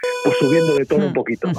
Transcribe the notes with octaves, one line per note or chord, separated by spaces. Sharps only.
B4